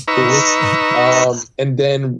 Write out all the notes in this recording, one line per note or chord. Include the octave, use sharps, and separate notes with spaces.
D#4 B4 A#5 C#6 E6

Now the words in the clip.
Cool. Um, and then